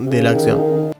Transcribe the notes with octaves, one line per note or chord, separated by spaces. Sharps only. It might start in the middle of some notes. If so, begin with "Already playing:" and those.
C3
C#3
D#3
C#3
D#3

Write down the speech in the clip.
de la acción.